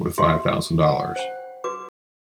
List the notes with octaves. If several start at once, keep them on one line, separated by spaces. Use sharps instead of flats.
F#4 G4 E5 C6
F#5
C5 G5
F#4 B4 D6